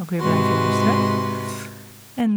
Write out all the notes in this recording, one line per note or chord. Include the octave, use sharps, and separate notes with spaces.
G#2 C3 G#3 F#4 B4 C6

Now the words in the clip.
ook weer blijven luisteren. En